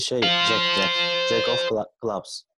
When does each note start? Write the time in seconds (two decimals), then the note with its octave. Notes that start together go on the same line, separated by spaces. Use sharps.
0.23 C5 F5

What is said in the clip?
şey Jack Jack. Jack of Clubs.